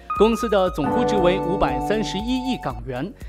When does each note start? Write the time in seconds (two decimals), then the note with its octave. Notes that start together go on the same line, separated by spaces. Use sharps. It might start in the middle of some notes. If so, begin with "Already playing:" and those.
0.10 D#6
0.84 D3 G#3 B3 F#5 A5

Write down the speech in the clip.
公司的总估值为五百三十一亿港元，